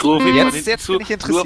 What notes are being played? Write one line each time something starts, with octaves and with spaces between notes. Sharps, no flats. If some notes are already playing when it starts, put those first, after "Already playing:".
C4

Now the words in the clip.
Ruf jetzt, jetzt zu, bin ich interessiert.